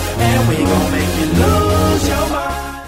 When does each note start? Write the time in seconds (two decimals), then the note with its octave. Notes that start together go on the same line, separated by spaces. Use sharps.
0.16 A#2
0.54 F#2
0.91 F#2
1.28 F2
1.66 F#2